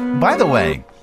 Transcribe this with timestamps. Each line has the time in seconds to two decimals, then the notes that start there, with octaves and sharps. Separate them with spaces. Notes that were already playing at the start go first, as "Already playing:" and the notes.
Already playing: B3
0.28 G3 A#3 C#4 C#5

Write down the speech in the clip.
By the way,